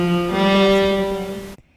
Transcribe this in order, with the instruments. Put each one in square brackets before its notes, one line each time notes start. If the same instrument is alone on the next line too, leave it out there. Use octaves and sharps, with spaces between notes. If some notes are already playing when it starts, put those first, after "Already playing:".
Already playing: [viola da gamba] F3
G3